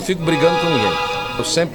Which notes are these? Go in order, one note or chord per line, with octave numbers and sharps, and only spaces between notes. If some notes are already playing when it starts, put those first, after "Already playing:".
B4 G#5 D6 D#6 F6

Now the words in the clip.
fico brigando com ninguém. Eu sempre